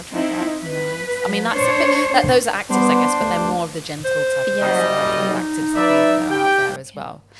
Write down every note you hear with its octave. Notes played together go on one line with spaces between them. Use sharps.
C4 D#4 E4
B4
D4 C5 C#5
G3 B3 D4 C5 C6 D6
D2 G2 A3
C5
F#1 G3 D#5
D#4
B4 D5 E5
G4 G5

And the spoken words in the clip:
I've tried that. Nice. I mean, that's a bit that those are actives, I guess, but they're more of the gentle type of Yeah, ac- like kind yeah, of actives that we that are out there as well.